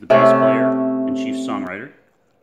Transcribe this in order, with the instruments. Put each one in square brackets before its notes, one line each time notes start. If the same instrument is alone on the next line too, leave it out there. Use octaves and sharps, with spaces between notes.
[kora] C3 A3 C#4